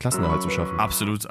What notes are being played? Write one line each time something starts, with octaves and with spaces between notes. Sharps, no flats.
F#2 F#3 E6
B5
C#6
B4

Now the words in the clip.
Klassenerhalt zu schaffen. Absolut.